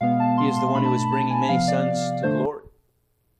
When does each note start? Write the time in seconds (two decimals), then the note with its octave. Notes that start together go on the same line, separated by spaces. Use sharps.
0.01 B2 G#3 B3 F5
0.20 A5
0.38 C6
0.56 C6
0.75 B2 A3 D4 B5
0.85 A5
0.96 B5
1.12 A5
1.30 G#5
1.49 C3 F3 B3 F5
1.68 D5
2.23 D3 A3 D4 C5